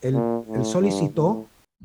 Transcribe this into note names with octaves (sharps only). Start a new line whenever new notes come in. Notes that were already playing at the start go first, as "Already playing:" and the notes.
A#2
A2
G2
A2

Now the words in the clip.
él, solicitó